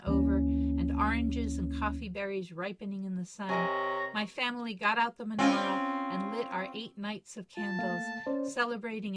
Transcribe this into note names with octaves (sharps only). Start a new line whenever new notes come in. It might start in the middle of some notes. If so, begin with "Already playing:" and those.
D2 E3 A#3 C#4
C3 A#4 C#5 D#5 G#5 A#5
C4 C#4 F4
F4 A5
A3 A#3 F5
C#4 C5 D5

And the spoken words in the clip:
over and oranges and coffee berries ripening in the sun, my family got out the menorah and lit our eight nights of candles, celebrating